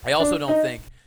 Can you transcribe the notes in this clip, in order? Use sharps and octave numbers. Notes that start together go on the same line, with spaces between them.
D4
D#4